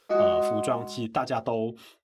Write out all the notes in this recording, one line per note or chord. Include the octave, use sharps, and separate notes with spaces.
G#3 F#4 D#5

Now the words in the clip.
呃服装，其实大家都